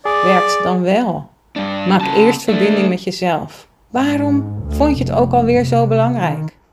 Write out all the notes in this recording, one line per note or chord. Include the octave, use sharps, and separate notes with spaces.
G#4 D5
G2 D4
C#3 A5
A3 D4
G#2
D2
F1
C3
D#3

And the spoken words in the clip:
werkt dan wel? Maak eerst verbinding met jezelf. Waarom vond je het ook alweer zo belangrijk?